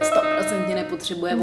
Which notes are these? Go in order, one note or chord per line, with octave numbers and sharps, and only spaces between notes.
D#4
E5
D#4